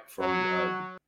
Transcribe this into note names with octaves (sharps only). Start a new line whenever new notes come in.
F#3